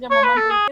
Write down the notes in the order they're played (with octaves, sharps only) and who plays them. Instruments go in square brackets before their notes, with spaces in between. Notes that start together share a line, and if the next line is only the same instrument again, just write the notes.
[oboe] C#5
B4
A4
G#4